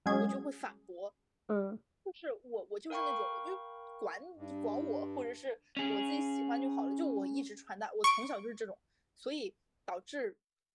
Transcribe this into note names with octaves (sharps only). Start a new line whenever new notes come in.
F#3 G#3 C#4 G#4 G#6
A#4 F5 G5 B5 C#6
G2
C#4 G#4
C#6 C#7 D7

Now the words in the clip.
我就会反驳。嗯，就是我，我就是那种，我就管你管我，或者是我自己喜欢就好了。就我一直传达，我从小就是这种，所以导致